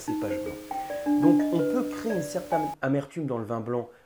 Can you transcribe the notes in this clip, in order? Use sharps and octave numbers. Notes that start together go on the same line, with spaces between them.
D#4
C5
G#4
G5
D5
D4
D4
D#5
B4
D#6
D5
G#5